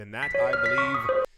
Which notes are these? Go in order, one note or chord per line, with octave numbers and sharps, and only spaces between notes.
B6
C#5
F6
B6
C#6
D#6
C5